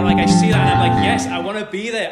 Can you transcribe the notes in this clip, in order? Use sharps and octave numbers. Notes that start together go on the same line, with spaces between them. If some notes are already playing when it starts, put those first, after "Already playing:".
Already playing: G2
G3
G3
F3
F2 C3
G2
A#2
G2